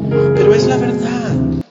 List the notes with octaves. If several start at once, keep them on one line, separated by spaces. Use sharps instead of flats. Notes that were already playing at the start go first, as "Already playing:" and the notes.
Already playing: F#2 C#3 E3 G#3
G#4 A#4
G#4 A#4
B2 F#3 A3 C4
D2 C3 E3